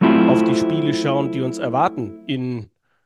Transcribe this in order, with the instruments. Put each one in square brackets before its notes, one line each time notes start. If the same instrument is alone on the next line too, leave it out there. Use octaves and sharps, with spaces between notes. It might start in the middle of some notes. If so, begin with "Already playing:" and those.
[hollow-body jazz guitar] F#3 A3 C4 E4 F4 G4